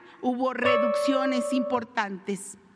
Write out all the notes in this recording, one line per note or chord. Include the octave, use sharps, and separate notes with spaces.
C#5 D5 C#6 E6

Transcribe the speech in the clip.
hubo reducciones importantes.